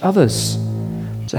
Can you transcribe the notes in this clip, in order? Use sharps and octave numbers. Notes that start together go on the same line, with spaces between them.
A1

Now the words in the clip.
others, to